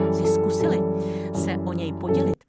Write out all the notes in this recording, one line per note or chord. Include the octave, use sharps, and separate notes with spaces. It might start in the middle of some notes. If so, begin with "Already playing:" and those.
Already playing: F#2 E3 G3 A4
A4
F#2 E3 G3 A4
F#2 E3 G3
F#2 E3 G3 A4